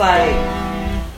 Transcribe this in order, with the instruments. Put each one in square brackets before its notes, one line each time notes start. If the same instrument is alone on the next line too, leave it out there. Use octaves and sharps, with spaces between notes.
[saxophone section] E3 [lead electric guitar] G3 [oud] B3 D#4 [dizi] F#5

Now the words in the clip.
like